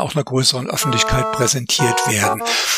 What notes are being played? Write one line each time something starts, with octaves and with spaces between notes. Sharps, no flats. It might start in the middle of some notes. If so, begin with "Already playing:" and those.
A3 E5
F#4 A#4 B4
A3 C#4 F#4 G4
A#3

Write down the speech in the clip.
auch einer größeren Öffentlichkeit präsentiert werden.